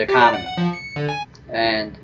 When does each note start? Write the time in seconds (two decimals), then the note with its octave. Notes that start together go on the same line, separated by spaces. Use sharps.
0.09 G4
0.21 D5
0.34 F#5
0.46 F#5
0.57 F3
0.73 C#7
0.96 D3
1.09 G#5